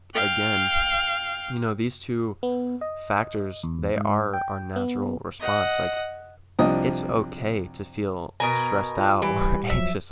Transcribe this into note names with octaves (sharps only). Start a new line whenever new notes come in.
F5 G5
B3
D#5
E2
G#2
G5
B3
D#5 F#5
C2 F3 D4 D#5 D#6
B2 A#4 G#5 B5 A#6
F4
E3 G3 G4
F3 F#3 E5 B6